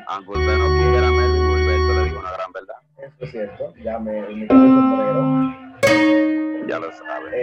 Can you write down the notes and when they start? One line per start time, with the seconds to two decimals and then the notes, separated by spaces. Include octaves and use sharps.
0.35 D#2 F#4 C#6
4.50 C4
5.83 D#4 C#5